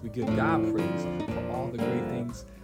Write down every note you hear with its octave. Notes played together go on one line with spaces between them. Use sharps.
C4
A2 F3 D4
F2 D3 F3
D#4
A#2 F3 D4
G2 D3 F3 A#3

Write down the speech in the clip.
We give God praise for all the great things